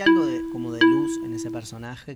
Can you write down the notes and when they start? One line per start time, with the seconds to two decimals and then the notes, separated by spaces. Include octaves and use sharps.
0.06 E4
0.81 E4